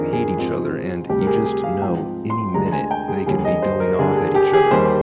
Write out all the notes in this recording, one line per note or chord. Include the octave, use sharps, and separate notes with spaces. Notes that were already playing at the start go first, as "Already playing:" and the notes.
Already playing: F2 D#3 A#3 D4 G#4 A#4
G#4
G#2 F3 G#3 C4
D2 C3 G3 G4
A#4
G#4
G#4
F5
G#2 F3 C4 G5
C6
D2 D3 G#3 D4 A#5
G#5
G5
G#4
D#2 D3 G3 G#4
D#5
C5
A#4
G2 D3 G3 A#3 D4 G#4
G#4
G4
G#4
D#2 D#3 G3 C5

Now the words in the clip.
hate each other and you just know any minute they could be going off at each other.